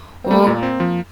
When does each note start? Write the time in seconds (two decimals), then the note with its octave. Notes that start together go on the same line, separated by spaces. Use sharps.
0.24 C4
0.31 A3 A#3
0.47 A#2
0.63 C4
0.80 F3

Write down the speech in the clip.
og